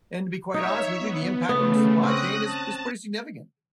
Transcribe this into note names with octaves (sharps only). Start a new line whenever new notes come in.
D#4 C#5 E5
B3
C#3 A3 B3
C4 C#4 D#6 F#6 A#6
A5